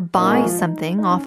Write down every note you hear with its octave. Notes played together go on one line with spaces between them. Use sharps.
A#2 A#3 C#4 D#4 D#5
G#3 G#4
F3 F4
D#4
D#4
C#4